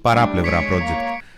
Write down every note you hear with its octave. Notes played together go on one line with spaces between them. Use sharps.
G3 A3 D4 G#6
G#3 C#5 B6 C#7 D7
A#3 A#5